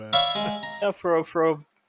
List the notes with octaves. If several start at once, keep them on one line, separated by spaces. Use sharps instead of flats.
C#5 D5 E5 F5 B5
G#3
A#5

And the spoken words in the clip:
Uh, Yeah, for a for a